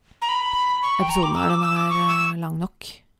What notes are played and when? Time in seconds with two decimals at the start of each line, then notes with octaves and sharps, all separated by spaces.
0.22 A#5
0.29 B5
0.82 C#6
1.00 G5
1.09 A#5
1.23 D6
1.36 E6
1.50 D6
1.63 E6
1.76 D6
1.90 C#6
2.08 E6